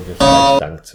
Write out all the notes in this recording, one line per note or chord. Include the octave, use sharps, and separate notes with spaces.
C#3